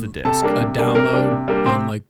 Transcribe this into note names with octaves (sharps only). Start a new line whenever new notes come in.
C3 A4 A5
G3 A#3 D4
C3
G3 A#3 D4
C3 A#4
G3 A#3 D4
C3
G3 A#3 D4
C3 C4 C5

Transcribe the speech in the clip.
the disc. a download on like